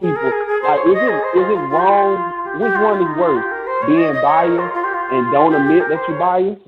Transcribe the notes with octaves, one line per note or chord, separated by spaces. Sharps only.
G#4
A#4
G#4
G#4
C5
C#5
D#5
G#4
C5
F4
F4
F4
G4
F4
G4
G4
F4
F4
D#4
F4
G4
A#4
C5
C#5
D#5
D#5
C#5
A#4
F4
F4
G4
F4
G4
G4
A#4
C5
C#5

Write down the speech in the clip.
people. Like, is it is it wrong? Which one is worse, being biased and don't admit that you're biased,